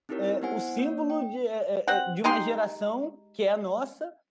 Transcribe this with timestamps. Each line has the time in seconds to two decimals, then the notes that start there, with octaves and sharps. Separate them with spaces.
0.09 C4 D#4 E4 G4 A#4 C#5
0.42 B3 E4 C5 F#5 G#5
0.79 A#3 C#5
1.10 G5
1.88 C4 F#5
2.24 G#3 D#4 G4 C6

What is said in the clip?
é, o símbolo de, é, é, de uma geração que é a nossa